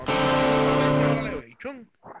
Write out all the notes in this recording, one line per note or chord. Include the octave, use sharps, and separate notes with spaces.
D3 C4 A4